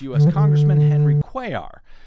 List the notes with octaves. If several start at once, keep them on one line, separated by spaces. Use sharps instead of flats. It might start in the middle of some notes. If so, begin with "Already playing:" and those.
D3
F3
D3